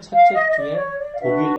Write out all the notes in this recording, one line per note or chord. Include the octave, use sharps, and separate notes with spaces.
F5
D#5
D#5
D5
C#5
D5
F5
D4 F#4 B4 E5